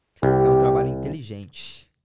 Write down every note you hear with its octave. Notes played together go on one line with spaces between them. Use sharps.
C2 G4